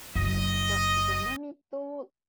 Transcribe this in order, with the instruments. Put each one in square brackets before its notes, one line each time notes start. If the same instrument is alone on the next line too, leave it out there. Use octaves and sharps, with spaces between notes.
[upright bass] F#1 [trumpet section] D#5